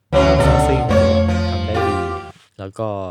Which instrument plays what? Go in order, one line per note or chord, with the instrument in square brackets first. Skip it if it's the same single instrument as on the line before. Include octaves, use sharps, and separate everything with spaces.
[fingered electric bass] D2 [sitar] E3 F#3 C#4
[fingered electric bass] C#2 B2 [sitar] D3 A4
[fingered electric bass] F2 A3 [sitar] F3 C5 C#5
[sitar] F3
F4 G4